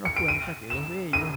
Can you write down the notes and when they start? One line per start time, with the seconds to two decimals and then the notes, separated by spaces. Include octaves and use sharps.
0.05 C#7
0.17 D7
0.28 D#7
0.70 E7
1.13 D#7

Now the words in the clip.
nos cuenta que dos de ellos